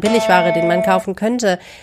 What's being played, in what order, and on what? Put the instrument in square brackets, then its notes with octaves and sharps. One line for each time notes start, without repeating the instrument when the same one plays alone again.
[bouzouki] A3